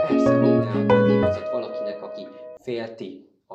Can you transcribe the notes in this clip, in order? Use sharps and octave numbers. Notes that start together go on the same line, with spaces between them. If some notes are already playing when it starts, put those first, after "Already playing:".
Already playing: D#5
A#3 C#4 F4 G#4
B2 C#5
A#3 C#4 F4 G#4
A#2
G#3 C#4 G#4
A#2 B4
G#3 C#4 G#4
F#2 D#5